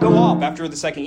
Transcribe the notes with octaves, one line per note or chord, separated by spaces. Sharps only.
D#2 D3 F3 D#4